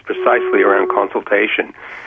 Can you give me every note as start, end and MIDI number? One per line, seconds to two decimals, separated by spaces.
0.14 1.00 66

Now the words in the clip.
precisely around consultation,